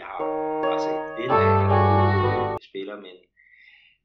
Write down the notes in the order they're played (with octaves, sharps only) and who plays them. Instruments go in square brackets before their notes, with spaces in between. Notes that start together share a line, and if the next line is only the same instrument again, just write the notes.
[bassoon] D#3 [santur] C#5
[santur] C#5 D#5
[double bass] G2 [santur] G3 A3 [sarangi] A4
[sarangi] F#4 [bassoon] G#4 [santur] D5 G5
[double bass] G#1 [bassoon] B3